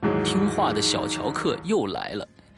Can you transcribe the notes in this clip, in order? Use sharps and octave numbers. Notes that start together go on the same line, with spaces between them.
D#2 G#2 E3 F#3 G#3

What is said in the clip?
听话的小乔克又来了，